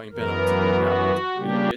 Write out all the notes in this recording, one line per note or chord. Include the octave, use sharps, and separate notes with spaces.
F#2 E3 B3 A#4
F#4
C#3 G3 A#3 D4 G4